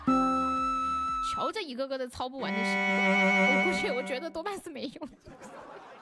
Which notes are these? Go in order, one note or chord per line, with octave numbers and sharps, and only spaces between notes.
C4 E6
G3 F#5